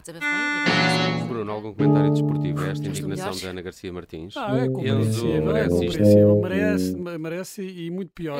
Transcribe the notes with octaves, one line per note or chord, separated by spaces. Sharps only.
D4
E2 A#2 E3 F#3
D3 A3 D4 G#4
C3
A2
D#2
F2
G#2
F#2